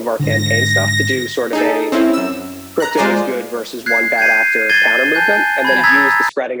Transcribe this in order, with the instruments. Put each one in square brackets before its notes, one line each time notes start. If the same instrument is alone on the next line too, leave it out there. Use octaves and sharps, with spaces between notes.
[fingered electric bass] G#2 D3 [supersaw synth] A#6
[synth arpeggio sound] D#4 G#4 A4
C4 C#4 E4
F#2 E6
A#5 F#6
G#3 F4 C5 D5 G#5
[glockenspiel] F#6 G#6 C7
G6 G#6 C7 C#7 D#7
G#6 A6 D#7 G7
G#5 A5 F#6 G6
B5 G#6
A#5 D#6 E6 G#6 A6 B6